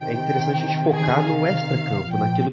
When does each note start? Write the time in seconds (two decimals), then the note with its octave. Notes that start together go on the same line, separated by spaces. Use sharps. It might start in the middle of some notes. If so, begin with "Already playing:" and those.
Already playing: C3 D#3 G5
0.93 G#4
1.22 F5
2.12 A#2 F3 G5